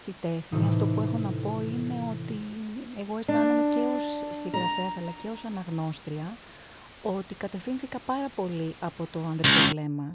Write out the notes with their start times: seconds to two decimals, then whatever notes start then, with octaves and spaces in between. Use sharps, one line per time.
0.52 A2 C3 D#3 E3 A3 D#4
3.28 D4
4.54 A#5
9.44 C#2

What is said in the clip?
τη τέχνη, αυτό που έχω να πω είναι ότι εγώ αισθάνομαι και ως συγγραφέας αλλά και ως αναγνώστρια ότι κατευθύνθηκα πάρα πολύ από το ανδρικό βλέμμα,